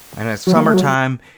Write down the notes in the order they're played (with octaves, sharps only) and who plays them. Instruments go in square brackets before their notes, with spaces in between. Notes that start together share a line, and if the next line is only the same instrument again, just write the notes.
[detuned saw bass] F#3
A#3
A3
F#3